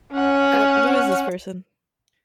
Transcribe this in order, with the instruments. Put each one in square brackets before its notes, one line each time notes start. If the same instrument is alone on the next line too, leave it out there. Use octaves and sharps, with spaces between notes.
[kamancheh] C#4 F#5